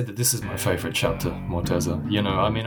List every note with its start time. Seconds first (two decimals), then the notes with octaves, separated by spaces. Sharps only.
0.41 G2 B2
1.05 F#1 C#3
1.64 D3 A3 A#3
2.04 B2
2.29 D2 B2 E3 G3